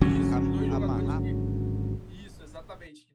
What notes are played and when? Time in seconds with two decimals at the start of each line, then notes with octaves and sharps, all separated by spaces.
0.01 G#1 D3 F#3 C#4